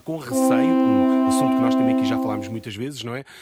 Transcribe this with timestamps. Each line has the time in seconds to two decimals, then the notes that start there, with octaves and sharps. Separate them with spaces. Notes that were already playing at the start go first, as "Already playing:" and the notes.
0.33 C4 E4